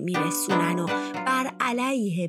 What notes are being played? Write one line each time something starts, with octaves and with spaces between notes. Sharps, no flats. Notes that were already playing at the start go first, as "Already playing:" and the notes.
B3 D4 G4
F#3 G#3 B3 D4 E4 G#4
G3 D4 B4 F#5 A5
F#3 F4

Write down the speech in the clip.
میرسونن و بر علیه